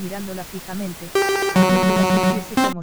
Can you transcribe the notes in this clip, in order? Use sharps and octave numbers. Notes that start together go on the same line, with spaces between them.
G4
F#3
C4